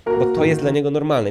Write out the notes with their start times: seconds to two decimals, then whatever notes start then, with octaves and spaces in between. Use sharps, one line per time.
0.06 A#3 F#4 A#4
0.37 D#3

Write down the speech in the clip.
bo to jest dla niego normalne.